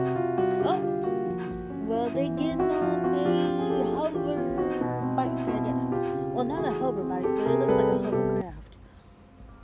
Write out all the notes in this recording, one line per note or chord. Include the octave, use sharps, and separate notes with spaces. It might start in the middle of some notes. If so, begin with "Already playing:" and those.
Already playing: C3 F#4
C3 F4
G3 F#4
D3 F4 G4
D3 F4 G4
A#3 F#4
F3
F3
C#4
E4
E3
C4
E4 F#4
F3 F4
C4 F#4
F3 F4 G4
F3
G#4
D4 G4 A4
E4
E3 F4 G4
B3 F4
D#4 F#4
B2
C4
E4
B2
C4
C4 F4 G4
C#3
A3
E3 F#4 G#4
E3
C4
C4 G4 A4
C3 G#4 A#4
G3 A4 B4
B3
C3 G4 A4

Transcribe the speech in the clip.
Oh, well, they're getting on a hover bike, I guess. Well, not a hover bike, but it looks like a hovercraft.